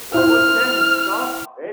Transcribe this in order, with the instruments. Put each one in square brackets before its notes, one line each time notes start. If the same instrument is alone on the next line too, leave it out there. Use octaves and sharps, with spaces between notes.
[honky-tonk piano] E4 C5 [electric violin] F6